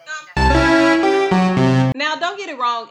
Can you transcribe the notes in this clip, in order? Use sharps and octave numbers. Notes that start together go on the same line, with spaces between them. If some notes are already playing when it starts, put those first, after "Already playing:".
C2 A5
C#4 E4
G4
F#3
C3